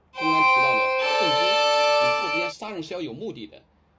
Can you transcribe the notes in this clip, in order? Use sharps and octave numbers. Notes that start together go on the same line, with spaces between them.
C5 G5
A4 D5